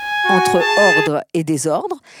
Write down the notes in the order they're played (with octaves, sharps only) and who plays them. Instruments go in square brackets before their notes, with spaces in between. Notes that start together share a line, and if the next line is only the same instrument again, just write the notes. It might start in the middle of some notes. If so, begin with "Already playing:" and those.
Already playing: [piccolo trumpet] G#5
[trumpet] F#4
[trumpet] G#4 [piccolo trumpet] A5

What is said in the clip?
entre ordre et désordre.